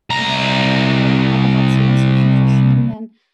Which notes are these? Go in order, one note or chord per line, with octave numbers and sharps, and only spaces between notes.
C2 A#5